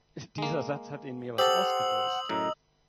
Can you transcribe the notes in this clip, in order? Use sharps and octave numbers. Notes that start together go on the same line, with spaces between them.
G#3 A#3
G4 A4 C5 F#5 D#6 E6 F#7
F#2 A2 D#5 A#5